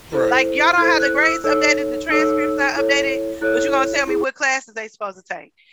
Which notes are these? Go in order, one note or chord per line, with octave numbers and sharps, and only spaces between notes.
E4 A4 C5
E4 A4 C5 G#6
F#6
E6
D#4 A4 C#5 E6
D#4 A4 C#5 E6
E4 A4 C#5
E4 A4 C#5 F#6
E4 G#4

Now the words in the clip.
right. Like y'all don't have the grades updated, the transcripts not updated, but you're gonna tell me what classes they supposed to take.